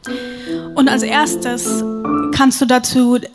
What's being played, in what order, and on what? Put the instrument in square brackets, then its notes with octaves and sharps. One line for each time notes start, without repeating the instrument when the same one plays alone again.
[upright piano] B3 G6
E3
A3
F3
A3 E6
D3 D6
E6